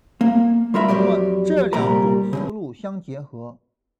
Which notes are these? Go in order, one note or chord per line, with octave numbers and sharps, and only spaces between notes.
A#3
G3 F4 A#4 E5 B5
F2 F#3 G4 D5
C2 A#2 G3 A#4 A#5
G2 A#2 C#3